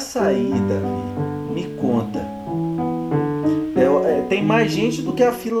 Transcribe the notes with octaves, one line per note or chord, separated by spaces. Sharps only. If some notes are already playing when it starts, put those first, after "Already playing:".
G3
G2
B3
D3
A3
G#2
C#4
E3
B3
D3
D#4
F#3
B3
D#3
E4
F#3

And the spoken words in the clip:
sair, Davi, me conta. É, é, tem mais gente do que a fila